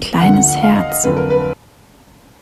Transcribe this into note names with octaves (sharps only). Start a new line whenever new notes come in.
D2 D3 F3 A#3 F#5
F#5
F#5
F5
D#5
D#5
F1 F2 D3 F#3 A#3 B4
A#4
B4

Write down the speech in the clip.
kleines Herz.